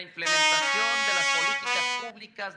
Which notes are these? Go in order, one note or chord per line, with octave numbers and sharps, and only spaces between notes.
D#4
C#4
B3